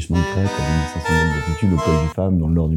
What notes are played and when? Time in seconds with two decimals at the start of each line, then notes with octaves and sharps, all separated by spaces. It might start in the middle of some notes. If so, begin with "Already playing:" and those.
0.14 G3
0.44 B3 D#4
1.05 A#4 A5
1.30 A4
1.78 A#3 E5 C6